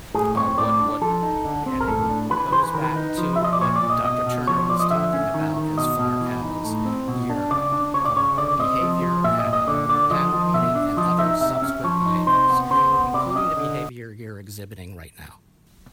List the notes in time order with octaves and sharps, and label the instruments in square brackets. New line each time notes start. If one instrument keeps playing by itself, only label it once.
[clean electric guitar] A2 G#4
C4 C#5
A2 D5
D4
F3 A4
D#4
D3
C4
A#4
A2 A4
D4
E3 B4
E3 C5
B4
D#3 A#4
B4
D#4
F3
E5
F3
D#5
D5
A#2 C#5
D5
A#2
D#5
B2 D#5
B2
F3 C#5
C#5
F3 D5
D#5
D3 E5
C#4
D#3
D#3
B2 D#5
B2
E3
D#4
A2
C4
B2
D4
C#3 D5
D4
C#3 C#5
D5
C#3 C#5
D3 D5
C4 D#5
F3
F3
A#2 E5
D#5
A#2
D#5
D3 D5
D3 D5
F3 D#5
F3
B2 E5
D4
F3 D#5
D#4 E5
C3 E5
E5
C#4
F3 C#5
D#4
C3 C5
B3
C#3 C5
B3
C3 D5
C#4 D#5
D3